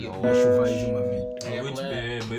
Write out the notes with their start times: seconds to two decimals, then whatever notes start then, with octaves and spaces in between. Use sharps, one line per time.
0.24 B3 B4 D#5